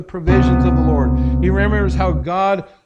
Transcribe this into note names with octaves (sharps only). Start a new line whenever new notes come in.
C#2 C3 B3